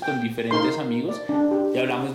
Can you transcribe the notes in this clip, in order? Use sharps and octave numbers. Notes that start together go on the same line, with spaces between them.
G5
D#4 A#4 C6
D5
D4
G4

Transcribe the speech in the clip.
con diferentes amigos y hablamos